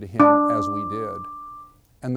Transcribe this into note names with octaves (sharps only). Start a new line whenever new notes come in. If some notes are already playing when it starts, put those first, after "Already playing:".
D4 D6